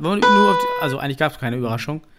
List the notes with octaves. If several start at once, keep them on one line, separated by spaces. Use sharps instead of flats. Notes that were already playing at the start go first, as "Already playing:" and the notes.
B4